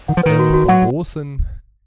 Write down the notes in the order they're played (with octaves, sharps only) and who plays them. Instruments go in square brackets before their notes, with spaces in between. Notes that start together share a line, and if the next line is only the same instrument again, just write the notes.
[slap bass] D#3 [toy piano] F#5
[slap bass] F3
[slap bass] D#3 [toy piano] B4
[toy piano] F#4
F#4
[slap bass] F#3 [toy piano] F#5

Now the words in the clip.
ähm, von großen